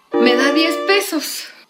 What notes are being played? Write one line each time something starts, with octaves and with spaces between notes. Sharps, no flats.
D4 F4 A#4 D5